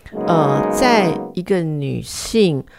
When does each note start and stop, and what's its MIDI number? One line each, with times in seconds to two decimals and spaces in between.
0.14 1.31 49
0.14 1.31 54
0.14 1.31 56
0.14 1.31 58
0.14 1.31 59
0.14 1.31 63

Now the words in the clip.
呃，在一个女性。